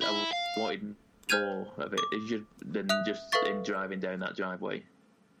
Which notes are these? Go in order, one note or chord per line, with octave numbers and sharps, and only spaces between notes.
E4
F5
C5 F6 G6 G#6 D#7 F7
D6
E5 D#6 F#6 F7
A4 B4 E5 F5 C#6 A6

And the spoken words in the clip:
I wanted more of it just, than just him driving down that driveway.